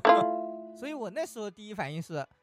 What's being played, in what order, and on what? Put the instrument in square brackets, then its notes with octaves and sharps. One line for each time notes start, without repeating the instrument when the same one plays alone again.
[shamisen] A3 E4 F4